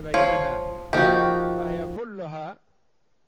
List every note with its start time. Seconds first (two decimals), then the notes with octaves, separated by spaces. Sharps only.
0.14 F3 C#5 F5
0.93 D#3 F3 D#4 F#4 G4